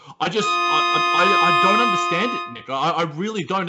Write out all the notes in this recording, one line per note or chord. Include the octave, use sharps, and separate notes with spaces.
F4 D#6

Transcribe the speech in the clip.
I just I I, I don't understand it, Nick. I, I really don't.